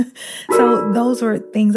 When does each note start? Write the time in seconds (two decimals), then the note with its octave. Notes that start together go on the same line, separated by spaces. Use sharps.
0.49 D#4 F4 F#4 A4 A#4 D5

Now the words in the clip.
so those were things